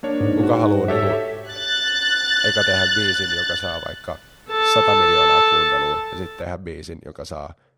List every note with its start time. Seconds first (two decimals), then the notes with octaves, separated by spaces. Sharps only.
0.03 A#3 D4 C#5
0.20 G#2
0.43 F#4
0.88 G4 A4 C#5 E5
1.50 F#6 A6
4.49 A4 A5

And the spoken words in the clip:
kuka haluaa niinku eka tehdä biisin, joka saa vaikka 100 miljoonaa kuuntelua, ja sitten tehdä biisin, joka saa